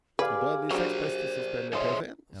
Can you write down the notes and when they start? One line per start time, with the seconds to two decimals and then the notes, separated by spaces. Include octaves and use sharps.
0.19 G4 G#4 B4 D5 F5
0.71 F#3 D4 A#4 C5
1.73 G#4 A4 C5 C#5 D#5 E5 C6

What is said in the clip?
Og da er det de seks beste som spiller playoff 1, Ja.